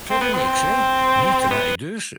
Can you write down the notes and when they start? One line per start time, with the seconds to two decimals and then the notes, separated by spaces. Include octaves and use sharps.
0.10 C4
0.21 B3
0.34 C4
1.51 B3